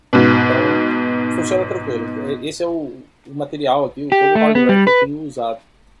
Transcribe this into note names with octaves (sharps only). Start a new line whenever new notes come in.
G#2 B2
G4
A3
B3
G3
B4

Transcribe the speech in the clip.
então, funciona tranquilo. É, esse é o, o material aqui, todo o hardware que eu tenho usado.